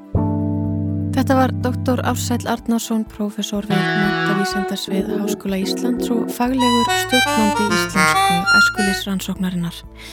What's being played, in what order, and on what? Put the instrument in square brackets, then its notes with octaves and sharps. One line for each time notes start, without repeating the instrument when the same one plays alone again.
[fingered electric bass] G2 E3 A3 D4
[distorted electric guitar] E3 [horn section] F#4
[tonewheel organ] F#3 G#3 A3 D#4 F#4 G#4
F#3 C4 E4 F#4 A#4
[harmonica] B5
F#4
G5
D4
A#4
F3
D#3
G4
F6
F#4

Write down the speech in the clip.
Þetta var doktor Ársæl Arnarsson, professor við Mentavísendars við Háskóla Íslands og faglegur stjórnandi íslensku æskulisrannsóknarinnar